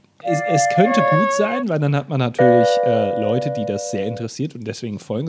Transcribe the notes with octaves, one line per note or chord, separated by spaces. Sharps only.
D5 F5
C#5
B4 D5 F5 A#6